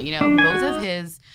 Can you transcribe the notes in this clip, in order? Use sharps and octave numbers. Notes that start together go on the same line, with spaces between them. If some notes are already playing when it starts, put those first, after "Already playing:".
D4
G#5
F#4
D#4